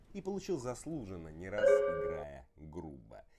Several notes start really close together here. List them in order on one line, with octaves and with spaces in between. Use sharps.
C5 C#5 G#4